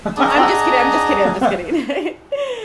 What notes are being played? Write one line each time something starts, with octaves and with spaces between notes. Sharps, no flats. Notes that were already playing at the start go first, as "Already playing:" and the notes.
D4 G#4 D#5 F#5 G#5 A#5